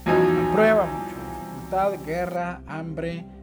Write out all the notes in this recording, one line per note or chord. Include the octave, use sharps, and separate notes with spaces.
E2 B2 F3 F#3 D#4 G#5